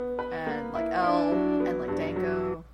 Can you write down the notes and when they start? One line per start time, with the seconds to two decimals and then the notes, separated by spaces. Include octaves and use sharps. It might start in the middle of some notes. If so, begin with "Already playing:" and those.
Already playing: B3
0.19 B4
0.47 A#3
0.75 E4
1.03 D4 E4
1.32 F#3
1.60 B3
1.88 G2
2.16 F#3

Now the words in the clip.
and like Elle, and like Danko.